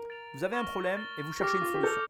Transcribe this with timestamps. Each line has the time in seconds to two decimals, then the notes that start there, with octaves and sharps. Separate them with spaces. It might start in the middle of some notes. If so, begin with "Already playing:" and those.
Already playing: A#4
0.10 A6 D7 F7
0.53 C#6 F6 A#6 E7 G7
0.97 A6 E7 G7
1.39 G4 D6 F6 A#6
1.61 F4
1.74 G4
1.83 A4 G6 C#7 F7